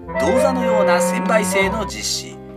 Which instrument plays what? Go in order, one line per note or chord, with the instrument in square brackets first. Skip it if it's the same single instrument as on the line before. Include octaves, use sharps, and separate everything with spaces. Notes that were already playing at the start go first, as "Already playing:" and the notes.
[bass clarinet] E3
[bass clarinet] F#3 [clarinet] E5
[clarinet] C5
D#5
C5
[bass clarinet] G3
F#3
E3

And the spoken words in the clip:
銅座のような専売制の実施